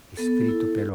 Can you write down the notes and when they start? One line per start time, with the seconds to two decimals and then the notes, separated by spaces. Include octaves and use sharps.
0.17 B3 A4
0.48 E4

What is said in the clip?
escrito pelo